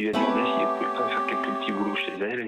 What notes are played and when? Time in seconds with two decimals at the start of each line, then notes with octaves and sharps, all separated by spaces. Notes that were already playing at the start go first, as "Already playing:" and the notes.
0.13 A3 B3 C4 G4 B4 C#5 E5 G#5
0.29 D6